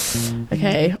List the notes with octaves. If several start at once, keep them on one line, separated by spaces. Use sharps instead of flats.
A#2
D#3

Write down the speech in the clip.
Okay.